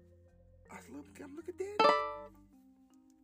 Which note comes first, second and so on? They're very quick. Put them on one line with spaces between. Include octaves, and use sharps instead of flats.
A4 D5 B5